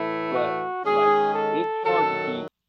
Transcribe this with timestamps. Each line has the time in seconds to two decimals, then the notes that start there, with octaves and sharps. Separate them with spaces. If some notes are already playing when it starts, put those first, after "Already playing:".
Already playing: A2 E3 A3 E4
0.35 F#4
0.85 D#3 G#3 C#4 G#4
1.34 A4
1.84 F#2 D#3 F#3 A4